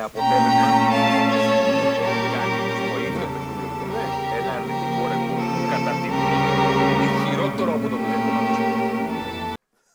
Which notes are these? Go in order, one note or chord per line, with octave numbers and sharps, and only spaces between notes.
A#2 A3 C#4 G5 A#5
F5 A5
A4 C#5
A#2 G3 C#4
G4 A#4
G4 A#4
E2 C#3 G3 A4
G4 A#4
C#3 F3 A#3 G4 A#4
A4
D2 C#3 G3 C#4 G4 A#4
A#2 A3 C#4
G4 A#4
F2 E3 A#3 A4